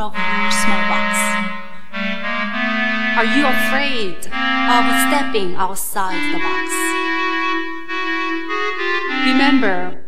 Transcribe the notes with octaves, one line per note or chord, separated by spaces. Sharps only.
F#3 G#3
G3 A3
G#3 A#3
A3 B3
A#3 C4
D4 E4
E4 F#4
E4 F#4
E4 F#4
F#4 G#4
F4 G4
C4 D4